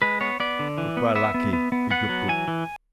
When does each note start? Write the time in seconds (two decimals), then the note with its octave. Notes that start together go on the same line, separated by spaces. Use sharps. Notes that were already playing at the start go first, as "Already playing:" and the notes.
0.02 G#3 B4
0.21 B3 C#5
0.40 B3 D5
0.59 D3
0.78 E3
0.97 B3
1.15 B3 E5
1.34 B3
1.53 B3
1.72 B3
1.91 B3 F#5
2.09 F#3
2.28 E3 G#5
2.48 E3